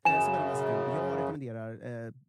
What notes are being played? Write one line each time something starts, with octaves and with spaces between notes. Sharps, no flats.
F#2 C#3 G#5 E7